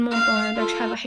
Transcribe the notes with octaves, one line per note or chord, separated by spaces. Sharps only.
F5
F4 A4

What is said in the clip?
montant هذاك شحال راح